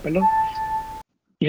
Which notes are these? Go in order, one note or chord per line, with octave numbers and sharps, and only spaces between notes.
A5